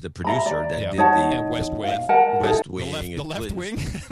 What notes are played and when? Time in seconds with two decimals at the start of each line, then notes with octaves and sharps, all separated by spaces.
0.24 E5 A#5 B5
0.46 D5
0.98 D#4 C#5 F#5 A5
1.84 F5
2.09 A#4 F#5 A5
2.43 D#4 E4 A4